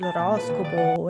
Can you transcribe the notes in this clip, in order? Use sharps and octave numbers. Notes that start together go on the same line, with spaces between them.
A5
A#2
B4
D#2
D5
F#5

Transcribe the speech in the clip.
l'oroscopo.